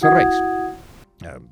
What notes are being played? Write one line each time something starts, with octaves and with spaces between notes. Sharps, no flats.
E4 F#4 F#5 D#6 G#6